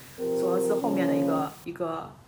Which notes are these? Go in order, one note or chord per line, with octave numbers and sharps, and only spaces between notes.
F3 C4 G4 A#4
C#3 F3 A#3 C#4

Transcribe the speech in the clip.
索罗斯后面的一个一个，